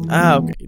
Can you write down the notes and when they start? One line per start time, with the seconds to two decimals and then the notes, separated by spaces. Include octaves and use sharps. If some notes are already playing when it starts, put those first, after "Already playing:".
Already playing: G#2 E3
0.19 B3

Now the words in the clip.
Ah, oké.